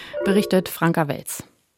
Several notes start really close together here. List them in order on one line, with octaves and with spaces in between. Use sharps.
D5 C5 F4 G#4 A#4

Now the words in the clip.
berichtet Franka Welz.